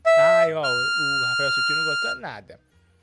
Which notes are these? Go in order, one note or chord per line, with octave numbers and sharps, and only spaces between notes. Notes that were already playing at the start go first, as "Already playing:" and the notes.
E5
F6